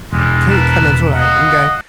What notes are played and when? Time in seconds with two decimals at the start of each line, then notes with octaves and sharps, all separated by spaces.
0.13 E1 G3 G#3
0.49 A#4 B4 A5
1.14 D#5 F5 F#5